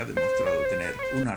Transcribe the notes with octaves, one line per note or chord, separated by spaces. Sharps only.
C5
C#5
C5
B4
C#5
C5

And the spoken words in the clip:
ha demostrado tener una